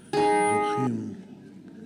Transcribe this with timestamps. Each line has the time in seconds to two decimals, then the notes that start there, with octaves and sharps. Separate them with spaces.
0.13 D#4 G#4